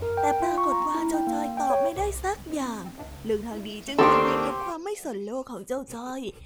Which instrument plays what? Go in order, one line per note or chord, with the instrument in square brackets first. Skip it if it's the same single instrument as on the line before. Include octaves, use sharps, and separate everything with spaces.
[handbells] A#4
G5
F4
C#6
A#5
E4
G5
A#3
G5
C#5
[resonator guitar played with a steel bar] D#3 D4 [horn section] A#3 C4 [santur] G4 C6 C#6 [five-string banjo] A4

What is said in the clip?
แต่ปรากฏว่าเจ้าจ้อยตอบไม่ได้สักอย่างลุงทองดีจึงหงุดหงิดกับความไม่สนโลกของเจ้าจ้อย